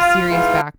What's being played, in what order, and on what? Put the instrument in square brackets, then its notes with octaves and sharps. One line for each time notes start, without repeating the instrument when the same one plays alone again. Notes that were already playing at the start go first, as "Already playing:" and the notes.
Already playing: [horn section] F4
G#2 E3 F4